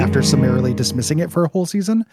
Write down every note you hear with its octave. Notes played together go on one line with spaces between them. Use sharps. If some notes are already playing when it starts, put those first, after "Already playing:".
Already playing: F#2 D#3 G#3